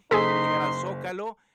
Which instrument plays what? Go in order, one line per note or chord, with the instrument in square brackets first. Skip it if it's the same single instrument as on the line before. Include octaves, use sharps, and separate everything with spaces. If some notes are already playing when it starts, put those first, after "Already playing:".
[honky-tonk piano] F#1 B6 [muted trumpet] D#4 [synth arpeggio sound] G#4 A4 [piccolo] C6